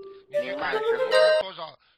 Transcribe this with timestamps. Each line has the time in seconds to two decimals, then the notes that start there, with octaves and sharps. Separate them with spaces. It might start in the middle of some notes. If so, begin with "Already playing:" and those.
Already playing: G4
0.34 D5
0.72 A4
0.85 A#4
0.98 C5
1.11 A4 C5 D#5 A#5 D#6 G6